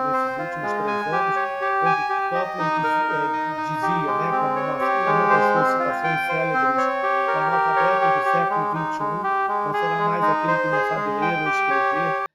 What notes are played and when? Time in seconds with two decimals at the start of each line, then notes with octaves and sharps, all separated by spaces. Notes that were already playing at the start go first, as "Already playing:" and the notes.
Already playing: C4
0.13 C5
0.38 F4
0.63 G#3
0.87 G#5
1.12 G4
1.36 C#5
1.61 G4
1.86 G#5
2.10 G4
2.35 D#5
2.59 D#4
2.84 A#4
3.09 D#4
3.33 D#5
3.57 D#4
3.82 G4
4.07 G#3
4.32 C4
4.56 C#5
4.80 G4
5.06 G#3
5.30 C5
5.55 C4
5.80 F4
6.04 G5
6.29 C5
6.54 C4
6.78 C#5
7.03 G4
7.28 A#4
7.52 G4
7.76 C#5
8.01 G4
8.25 G4
8.50 G#3
8.75 D#4
8.99 G#3
9.24 G4
9.48 G#3
9.73 G#4
9.99 G#3
10.22 D#4
10.48 C5
10.72 G#4
10.96 G#3
11.22 G5
11.45 G4
11.70 C#5
11.95 G4